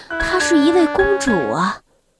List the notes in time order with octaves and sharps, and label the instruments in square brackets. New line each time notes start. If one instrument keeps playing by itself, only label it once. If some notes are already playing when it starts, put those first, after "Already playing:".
[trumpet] E4 [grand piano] F#6
[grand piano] G#6
F#6
[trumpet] D4 [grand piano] G#6
[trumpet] C#4 [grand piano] G#6
[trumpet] C#4 [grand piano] G#6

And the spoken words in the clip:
她是一位公主啊，